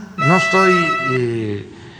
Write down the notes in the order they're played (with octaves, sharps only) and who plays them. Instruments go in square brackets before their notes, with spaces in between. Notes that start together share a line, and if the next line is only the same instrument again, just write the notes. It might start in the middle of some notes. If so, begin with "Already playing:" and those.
[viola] E5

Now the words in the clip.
no estoy eh,